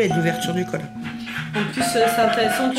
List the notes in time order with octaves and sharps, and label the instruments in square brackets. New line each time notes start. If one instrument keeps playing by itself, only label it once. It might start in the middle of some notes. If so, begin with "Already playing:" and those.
Already playing: [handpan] A#2
A3 F#5
A#2
A#3
D#3
A#3 F5
F5
G3 E5
F#5